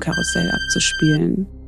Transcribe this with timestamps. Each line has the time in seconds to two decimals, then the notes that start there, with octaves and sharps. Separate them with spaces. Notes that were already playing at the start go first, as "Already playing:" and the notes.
0.12 G6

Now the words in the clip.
Karussell abzuspielen.